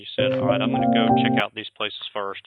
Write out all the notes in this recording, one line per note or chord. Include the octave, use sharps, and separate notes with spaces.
C3 C5
C3
D5
A#3
G5
F5
A#3
C3 G5